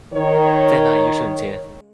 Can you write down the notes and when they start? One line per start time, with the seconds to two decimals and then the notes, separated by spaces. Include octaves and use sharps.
0.13 D#3 C#5